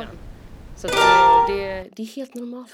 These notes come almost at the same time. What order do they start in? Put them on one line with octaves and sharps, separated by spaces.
B4 G4 A#4 A5